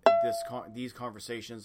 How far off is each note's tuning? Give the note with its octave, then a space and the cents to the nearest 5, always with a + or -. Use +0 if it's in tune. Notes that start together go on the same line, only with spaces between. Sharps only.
E5 +40